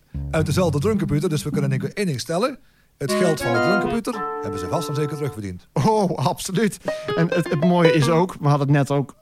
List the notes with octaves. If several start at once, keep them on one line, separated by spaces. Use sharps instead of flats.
C#2
G1 F#2 D3
G3
D#3 G3 C#4
G#3 F#4
B3 C#4 F4 C#5
D#5 F5 F6
C#3
D3 A4
D#5
G#4
C5
F4
E5
B4
A#3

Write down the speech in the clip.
uit dezelfde drumcomputer. Dus we kunnen één ding stellen. Het geld van de drumcomputer hebben ze vast en zeker terugverdiend. Oh, absoluut. En het, het mooie is ook, we hadden het net ook...